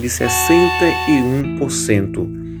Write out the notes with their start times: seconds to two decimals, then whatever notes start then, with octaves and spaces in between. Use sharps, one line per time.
0.21 F#4 A5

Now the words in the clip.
de 61%